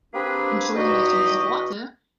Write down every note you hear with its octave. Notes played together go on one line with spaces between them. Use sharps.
A#3 C4 D4 G4 G#4 B4
E2 G2 D#4 F#4 G4 D#5